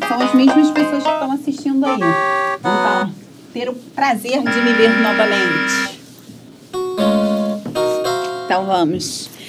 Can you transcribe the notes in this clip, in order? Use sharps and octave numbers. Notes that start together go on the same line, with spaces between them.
G4 G#4
G#3 B3 D#5
G#3 C5 G5
G#3 C5
D#4 E5
C4 A4 D6
G4 C#5
F#3 B3 F#5
G3 C4 A#4 G#6 A6
F#4
G#3 A3 C#4 F4
D#4 F#4 A#4
F#4 C5 E5 F5 A#5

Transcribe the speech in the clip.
são as mesmas pessoas que estão assistindo aí. Vão tá, ter o prazer de me ver novamente. Então vamos.